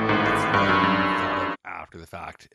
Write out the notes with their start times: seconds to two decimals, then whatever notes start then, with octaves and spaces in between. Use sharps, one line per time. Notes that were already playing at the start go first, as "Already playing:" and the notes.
Already playing: A1 A2
0.09 G#1 G#2
0.54 G2
0.69 F#2
0.83 G2